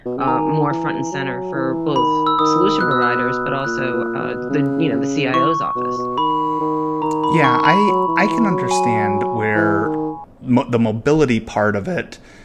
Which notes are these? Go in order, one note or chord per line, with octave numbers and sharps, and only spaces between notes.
B2
C#3 G#5
D#3 A#5
E3
F#3
E3
D#3 B5
E6
D#3 D#6
B2 F#6
E6
F#6
A#2 F#6
A#2
B2
C#3
C#3
E3 C#6
B2
B2
D#3 B5
D#3
D#3 A#5
B5
C#6
B5
F#3
E3
E3
F#3
G#5
E3
D#3